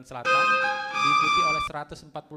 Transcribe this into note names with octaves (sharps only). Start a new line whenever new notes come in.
C5 D#6
G#5
D6 D#6
D6